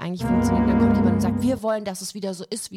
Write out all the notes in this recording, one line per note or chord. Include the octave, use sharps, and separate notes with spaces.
C#2 G2 G#3 A#3 B3